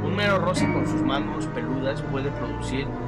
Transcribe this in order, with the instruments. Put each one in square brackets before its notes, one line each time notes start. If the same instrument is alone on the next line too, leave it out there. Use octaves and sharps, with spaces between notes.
[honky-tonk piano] G#2 C#7 [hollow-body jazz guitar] D4 D#4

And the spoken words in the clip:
Un mero roce con sus manos peludas puede producir